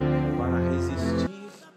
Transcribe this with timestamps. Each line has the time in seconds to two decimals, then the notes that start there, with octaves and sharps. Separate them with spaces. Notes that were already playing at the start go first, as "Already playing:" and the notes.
Already playing: D2 D3 F3 C4
0.36 F2 C3 F3
0.92 F2 C3 E3 A3